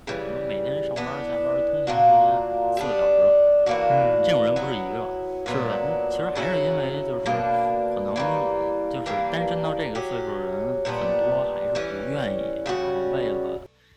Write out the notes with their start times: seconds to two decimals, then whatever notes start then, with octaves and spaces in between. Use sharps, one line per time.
0.07 C#3 E3 G3
0.96 E3 B3 D4
1.87 A#2 A#3 D4 F#4
2.77 G3 B3 D4
3.66 E3 A#3 D4 F#4
4.56 F#3 B3 E4
5.46 A#2 F#3 B3 D4
6.35 C#3 F#3 C#4 E4
7.26 B2 A#3 D4
8.16 E3 G3 A#3
9.06 E3 G3 A#3 D4
9.95 F#3 C#4 G4
10.85 A#2 G3 B3 D4
11.75 E3 G3 C#4
12.66 C#3 G3 C#4 F#4